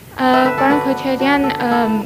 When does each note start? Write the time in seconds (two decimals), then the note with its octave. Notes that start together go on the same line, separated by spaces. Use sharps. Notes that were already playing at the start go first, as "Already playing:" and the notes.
0.20 D4
0.33 B4 E5
0.45 D3 B4 E5
0.58 A4 D5
0.69 D3 F#4 B4
0.95 B3
1.19 D4 F#4
1.43 D3 A4
1.58 B4
1.69 D3 E4 A4